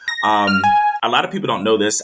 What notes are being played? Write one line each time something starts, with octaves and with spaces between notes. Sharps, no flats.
A#6
F6
G#5